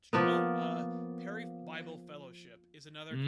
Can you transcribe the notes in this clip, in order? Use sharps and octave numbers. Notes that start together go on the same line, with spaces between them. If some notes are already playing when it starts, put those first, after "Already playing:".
F3 A#3 B3